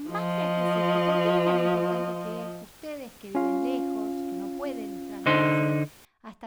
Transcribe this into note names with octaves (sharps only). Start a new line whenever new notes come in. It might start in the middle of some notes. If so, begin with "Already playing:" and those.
F3 D#5
C#4 F4 F5
D3 D#4 C5